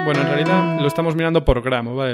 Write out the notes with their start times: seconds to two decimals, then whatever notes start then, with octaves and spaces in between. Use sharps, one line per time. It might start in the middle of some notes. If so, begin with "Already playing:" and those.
Already playing: F#4
0.14 E3
0.46 E4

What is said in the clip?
Bueno, en realidad mm. lo estamos mirando por gramo, ¿vale?